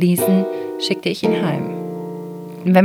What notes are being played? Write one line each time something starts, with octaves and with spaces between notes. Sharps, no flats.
D#4 F#4 G4 A#4 B4 E5
D3 F3 A#3 D#4 G4 A4